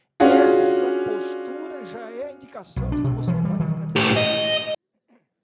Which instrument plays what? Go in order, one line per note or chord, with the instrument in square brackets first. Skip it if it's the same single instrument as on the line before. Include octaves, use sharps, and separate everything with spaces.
[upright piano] C#4 D4 F4 F#4 G#4
[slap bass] B1
D4
B2
E3
G3
D#3
[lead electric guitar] A2 G4
D#5